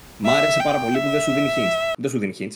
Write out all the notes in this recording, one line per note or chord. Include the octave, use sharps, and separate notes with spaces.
E5
G5
E5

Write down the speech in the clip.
Μ' άρεσε πάρα πολύ που δεν σου δίνει hints. Δεν σου δίνει hints.